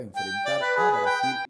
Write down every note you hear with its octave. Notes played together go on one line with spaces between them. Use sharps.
G5
D5
B4
G#4
B4
G5
G5